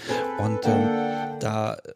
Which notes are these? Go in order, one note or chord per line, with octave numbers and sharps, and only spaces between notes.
C4 G#4 A4 B4 C5
D3 A#3 D4 A4 F#5 G5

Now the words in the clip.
Und ähm, da